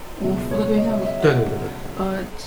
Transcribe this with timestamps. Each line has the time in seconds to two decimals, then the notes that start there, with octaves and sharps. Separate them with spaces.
0.24 C#2 B2 F#3 E5
0.51 C#5
0.78 D#5
0.91 E5
1.05 E5
1.19 F#5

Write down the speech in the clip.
我们服务的对象吗？对对对对。呃，